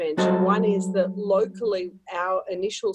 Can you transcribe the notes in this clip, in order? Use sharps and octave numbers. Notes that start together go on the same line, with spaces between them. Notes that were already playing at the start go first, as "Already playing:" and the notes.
F#3 G3 F#4 A4 C5 D#5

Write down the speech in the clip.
mention. One is that locally, our initial